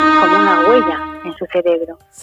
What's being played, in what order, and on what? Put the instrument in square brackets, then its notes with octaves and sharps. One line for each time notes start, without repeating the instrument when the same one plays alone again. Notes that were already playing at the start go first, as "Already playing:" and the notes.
Already playing: [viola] D#4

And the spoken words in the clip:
como una huella en su cerebro.